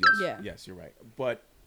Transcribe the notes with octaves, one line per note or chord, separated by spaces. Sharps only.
E6 G6